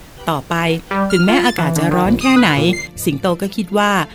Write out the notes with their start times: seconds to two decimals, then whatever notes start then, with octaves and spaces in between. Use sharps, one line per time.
0.91 G3
1.10 F6
1.28 F4
1.45 A6
1.58 E3
1.76 D3
1.91 D#3
2.05 A#1
2.21 D#6
2.36 B4
2.57 A#2
2.73 C7